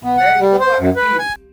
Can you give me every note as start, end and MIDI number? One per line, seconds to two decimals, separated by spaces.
0.04 0.16 59
0.17 0.39 78
0.40 0.56 55
0.61 0.78 72
0.80 0.90 42
0.96 1.17 71
1.19 1.33 80